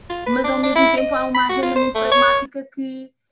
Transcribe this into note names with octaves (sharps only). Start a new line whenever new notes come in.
F4
B4
D4
D4
E4
D#5
B5
F#4
F4
C5
A3
C#5